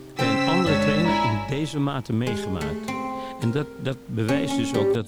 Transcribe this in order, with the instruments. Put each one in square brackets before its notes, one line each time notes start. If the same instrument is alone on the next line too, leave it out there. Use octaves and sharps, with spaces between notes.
[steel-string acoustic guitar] C#3 C5 G5 [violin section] E6 B6
[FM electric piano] G1 G#3 [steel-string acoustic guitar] D4 [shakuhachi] C#5
[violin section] E4 E5 G#5 [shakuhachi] A#5
[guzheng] G#3
A3
C4
A#4
C#4
C#4
G3